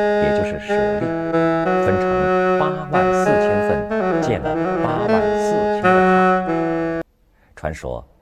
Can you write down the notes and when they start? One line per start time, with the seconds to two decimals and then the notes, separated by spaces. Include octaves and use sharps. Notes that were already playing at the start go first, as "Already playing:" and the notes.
Already playing: G#3
0.69 G#3
1.00 E3
1.33 E3
1.66 F#3
2.94 F#3
3.25 G#3
3.91 A3
4.01 F#3
4.12 E3
4.23 D#3
4.44 D#3
4.55 E3
4.65 F#3
4.76 E3
4.87 D#3
4.98 G#3
5.08 A3
5.19 G#3
5.84 F#3
6.48 E3